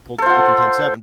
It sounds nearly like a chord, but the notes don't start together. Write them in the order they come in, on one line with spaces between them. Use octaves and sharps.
A4 C5 F4 F#5